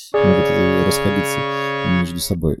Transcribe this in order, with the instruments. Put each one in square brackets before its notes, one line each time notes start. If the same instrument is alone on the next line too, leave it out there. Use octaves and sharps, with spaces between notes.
[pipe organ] C#3 C#5 [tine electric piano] G#4 D5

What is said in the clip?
могут расходиться между собой.